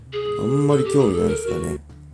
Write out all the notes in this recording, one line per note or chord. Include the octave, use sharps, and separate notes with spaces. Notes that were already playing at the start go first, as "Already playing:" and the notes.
G#4
A4
G4
G#4
A4
A#4
F#4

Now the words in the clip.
あんまり興味ないですかね。